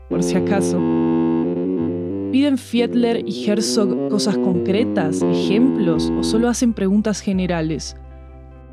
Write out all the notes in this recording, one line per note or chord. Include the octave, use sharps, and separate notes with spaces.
F2
F2
E2
F2
F2
F#2
E2
F2
G2
F#2
F2
F2
F2
A#2
B2
A#2
B2
C#3
C3
B2
A#2
G#2
F#2
F2
E2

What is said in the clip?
por si acaso. ¿Piden Fiedler y Herzog cosas concretas, ejemplos, o solo hacen preguntas generales?